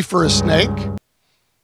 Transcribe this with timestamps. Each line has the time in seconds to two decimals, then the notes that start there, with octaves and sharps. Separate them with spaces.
0.19 C#2 G2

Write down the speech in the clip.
for a snake.